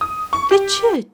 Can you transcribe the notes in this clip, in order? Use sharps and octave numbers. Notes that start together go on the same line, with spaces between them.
D#6
C#6
G4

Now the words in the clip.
De ce?